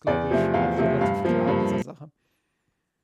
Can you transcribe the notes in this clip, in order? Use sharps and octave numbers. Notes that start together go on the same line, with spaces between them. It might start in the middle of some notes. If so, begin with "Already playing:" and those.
E2 D5
C3 F3 A3
E2 F5
C3 F3 A3
G2 F5
F3 A#3
G2